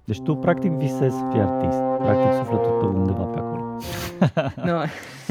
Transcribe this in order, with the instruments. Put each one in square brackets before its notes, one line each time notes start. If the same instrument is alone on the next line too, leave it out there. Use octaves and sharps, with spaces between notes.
[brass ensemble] C3 C4
C3 C4
C3 C4
A#2 A#3
A#2 A#3
F3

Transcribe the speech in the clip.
Deci tu practic visezi să fii artist. Practic sufletul tău undeva pe acolo. nu,